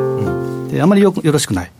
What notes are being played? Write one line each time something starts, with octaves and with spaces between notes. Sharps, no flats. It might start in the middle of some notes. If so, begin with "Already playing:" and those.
Already playing: C3 A3
F4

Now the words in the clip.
うんであまりよよろしくない。